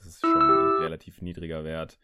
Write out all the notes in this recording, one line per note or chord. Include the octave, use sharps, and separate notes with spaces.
E4 E6
E6
G4